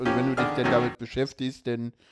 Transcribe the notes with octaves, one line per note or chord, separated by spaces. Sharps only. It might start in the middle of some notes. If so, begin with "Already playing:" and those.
F3 A#3 C#4 G4
A1 D3 D#3 D4 G#4 F6
G#1 D#3 F#3 A3 C#4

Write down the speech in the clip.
Und wenn du dich denn damit beschäftigst denn,